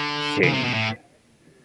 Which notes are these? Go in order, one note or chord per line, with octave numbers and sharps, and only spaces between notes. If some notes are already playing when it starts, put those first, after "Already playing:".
Already playing: D3
C#3
C3
B2
A2